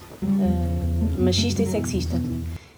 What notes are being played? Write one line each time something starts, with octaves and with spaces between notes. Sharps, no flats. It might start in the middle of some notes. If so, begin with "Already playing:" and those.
F#3
C#3 G3
E2
C#3
E2
C#3 A3
C#4
F#2 B3
C#3 A3
F#3
F#2 G3
F#3
B2 E3
E2 D3
B2 E3
D3
E2 E3